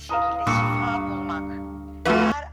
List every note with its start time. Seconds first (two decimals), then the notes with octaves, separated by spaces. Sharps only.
0.09 F5 A#5 D#6
0.47 G2 A#2 C#6 E6 C#7
2.05 F2 A3 F4 F#4 B4 E5 E6 F6